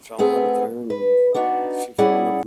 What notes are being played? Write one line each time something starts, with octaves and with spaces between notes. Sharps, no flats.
A3 B3 C4 G#4
B4
B3 D4 D#4 F#4
G3 C#4 E4 G#4 D5 F#5